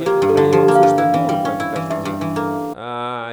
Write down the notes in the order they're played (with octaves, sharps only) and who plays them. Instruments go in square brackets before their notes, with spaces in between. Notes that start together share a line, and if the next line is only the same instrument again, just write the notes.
[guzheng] A#3 [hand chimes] G4
[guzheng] G2
[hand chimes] A4
[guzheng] D3
[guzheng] F3 [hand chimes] G4
[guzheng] A#3
[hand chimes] F5
[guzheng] G2
E4
E3
G3
C#4
E4
E3
[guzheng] G2 [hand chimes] E5
[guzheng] G2
[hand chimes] E5
[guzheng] E3
[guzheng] A#3 [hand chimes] A4